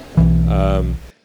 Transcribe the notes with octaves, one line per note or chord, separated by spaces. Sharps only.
B1 E3